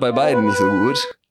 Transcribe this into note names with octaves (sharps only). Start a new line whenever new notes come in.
F4
C4
B4
B4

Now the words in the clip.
bei beiden nicht so gut.